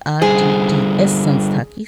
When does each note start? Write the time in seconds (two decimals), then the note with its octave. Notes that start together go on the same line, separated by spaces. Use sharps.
0.22 D3 G3 G#4 C5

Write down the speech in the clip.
R T T S संस्था की